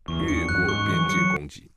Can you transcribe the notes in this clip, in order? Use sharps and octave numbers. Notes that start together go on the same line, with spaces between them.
E2 C#6
F#2
E2 C#7
F#2 F#6
G#2 C#6
E3 C#6
F#3 C#7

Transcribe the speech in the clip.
越过边界攻击。